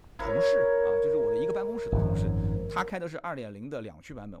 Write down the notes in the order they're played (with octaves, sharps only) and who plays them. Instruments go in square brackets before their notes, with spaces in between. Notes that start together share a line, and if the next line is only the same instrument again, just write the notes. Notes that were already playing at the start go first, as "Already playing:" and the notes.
[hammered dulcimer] E4 A#4 C#5
[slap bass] G#1 F#2 F3